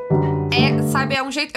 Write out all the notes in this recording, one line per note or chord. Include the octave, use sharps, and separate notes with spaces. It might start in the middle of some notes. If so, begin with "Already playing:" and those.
Already playing: B4
F#2 D3 G3
G2 D3 A3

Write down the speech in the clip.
é, sabe, é um jeito.